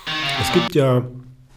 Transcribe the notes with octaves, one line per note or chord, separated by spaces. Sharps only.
D#3
C#3
C3
A#2